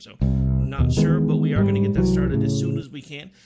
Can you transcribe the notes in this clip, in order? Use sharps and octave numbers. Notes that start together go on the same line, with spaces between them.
C2
D#2 B2
D#3 E3 G#3 B3
G#2 G3
C2 E3 F#3
A2 C#3